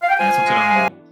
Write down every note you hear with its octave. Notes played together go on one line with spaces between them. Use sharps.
F5
G5
F3 F5 G#5
G#3
C3